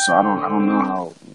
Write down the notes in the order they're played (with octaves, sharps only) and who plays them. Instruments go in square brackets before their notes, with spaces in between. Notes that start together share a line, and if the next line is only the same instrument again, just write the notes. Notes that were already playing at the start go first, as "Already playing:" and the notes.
Already playing: [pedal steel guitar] G5
D3
D3
C4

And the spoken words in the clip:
So I don't I don't know how.